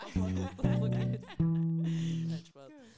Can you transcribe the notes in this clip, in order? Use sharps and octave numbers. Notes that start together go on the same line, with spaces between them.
F#2
D2 B2 F#3 D4
E3